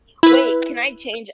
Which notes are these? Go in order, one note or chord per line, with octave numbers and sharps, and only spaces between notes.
E4 B4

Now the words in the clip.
Wait, can I change?